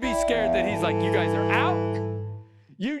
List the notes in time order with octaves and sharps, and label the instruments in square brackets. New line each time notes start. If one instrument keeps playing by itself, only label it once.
[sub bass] A1 [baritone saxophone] E4 [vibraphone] D5 E5 G5
[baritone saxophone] E2 [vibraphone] E5 F5
[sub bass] G#2 [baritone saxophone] E3 [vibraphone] G3 A4 A5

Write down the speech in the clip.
be scared that he's like, you guys are out. You